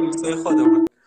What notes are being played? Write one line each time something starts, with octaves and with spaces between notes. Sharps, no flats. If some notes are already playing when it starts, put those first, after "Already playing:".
Already playing: E4
D#4
E4